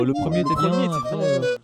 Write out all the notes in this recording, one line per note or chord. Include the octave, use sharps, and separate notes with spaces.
F5
D#5
C6
E6
C5
D6
D#5
C#5
B4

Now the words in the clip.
Le premier était bien. euh.